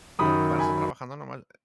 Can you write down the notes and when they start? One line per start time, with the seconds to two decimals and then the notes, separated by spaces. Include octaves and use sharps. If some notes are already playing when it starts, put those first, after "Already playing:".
0.19 F#2 D#3 F#3 B5 D#6
0.59 G#5 B5